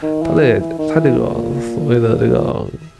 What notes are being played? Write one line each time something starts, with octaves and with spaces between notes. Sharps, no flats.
D#3
E3
E3
E3
D#3
E3
A#2
A#2
A#2